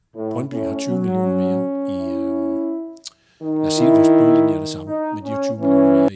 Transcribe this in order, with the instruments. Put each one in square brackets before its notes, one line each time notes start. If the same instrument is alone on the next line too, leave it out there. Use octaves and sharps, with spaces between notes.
[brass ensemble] A2
[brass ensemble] A2 [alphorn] C#4
[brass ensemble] F#3
[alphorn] C#4
[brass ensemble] E4
[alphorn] D#3 [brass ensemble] D#4
[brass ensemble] E4
D#4
C#4
[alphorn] E3 [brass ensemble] C#4